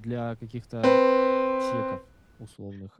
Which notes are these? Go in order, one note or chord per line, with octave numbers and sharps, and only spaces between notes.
C4 B4